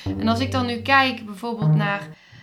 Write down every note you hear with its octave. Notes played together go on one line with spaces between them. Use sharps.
G2
D#3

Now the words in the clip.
En als ik dan nu kijk bijvoorbeeld naar